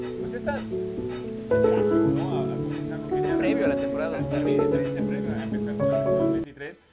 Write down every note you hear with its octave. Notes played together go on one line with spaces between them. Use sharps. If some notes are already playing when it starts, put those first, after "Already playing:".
Already playing: B2 A4
F#3 A3
A2
F#3 A3
B2
A3
A2 B4
A4
G#3 G#4
E4
C#3
F#3 A3
D3
A3
D3 F#4
E4
F#3 A3
C#4
B2 C#4
A3
C#3 C#4
D4
F#3 A3 G#4
A4
C#3 B4
G#3
A2
G#3
C#3 C#5
E5
F#3 A3 C#5
E4